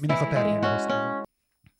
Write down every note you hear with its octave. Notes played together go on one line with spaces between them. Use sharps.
E3 E4
G#3
C#4 F#4
C#4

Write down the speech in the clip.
Minek a terhére használod?